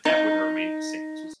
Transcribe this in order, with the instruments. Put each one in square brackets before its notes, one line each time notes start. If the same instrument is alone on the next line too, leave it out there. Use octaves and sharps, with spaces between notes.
[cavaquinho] D#4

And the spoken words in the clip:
debt would remain the same. So it's